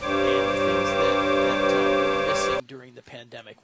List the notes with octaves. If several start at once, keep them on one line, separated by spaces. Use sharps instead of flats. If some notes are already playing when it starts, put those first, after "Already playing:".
G2 G3 C5 C#5 D6